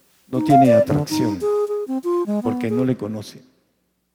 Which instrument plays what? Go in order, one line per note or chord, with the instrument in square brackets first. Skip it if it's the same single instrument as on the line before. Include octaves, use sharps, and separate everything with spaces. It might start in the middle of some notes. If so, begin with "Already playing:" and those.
[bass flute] D#4
F5
D5
D3
D#4
G#4
G#4
C4
F4
G#3
B3
G#4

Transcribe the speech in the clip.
no tiene atracción porque no le conoce.